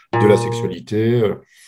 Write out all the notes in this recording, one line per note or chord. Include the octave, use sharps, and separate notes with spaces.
A#2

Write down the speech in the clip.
de la sexualité,